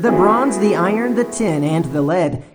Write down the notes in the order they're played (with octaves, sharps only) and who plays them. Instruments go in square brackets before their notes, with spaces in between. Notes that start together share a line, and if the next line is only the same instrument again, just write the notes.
[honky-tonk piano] A3 B3 C4 E4 F#4 G#4